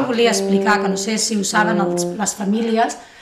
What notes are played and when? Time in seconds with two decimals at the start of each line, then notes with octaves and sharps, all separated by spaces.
0.24 G3
1.53 F3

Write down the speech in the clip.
ho volia explicar, que no sé si ho saben els, les famílies,